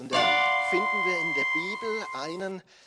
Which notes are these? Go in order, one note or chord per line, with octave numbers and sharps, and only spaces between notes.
D5 F5 F#5 C6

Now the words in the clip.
Und da finden wir in der Bibel einen